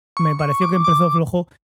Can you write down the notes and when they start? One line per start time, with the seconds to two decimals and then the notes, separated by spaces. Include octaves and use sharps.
0.17 C#6
0.39 C#6
0.62 D6
0.84 D6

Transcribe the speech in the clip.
me pareció que empezó flojo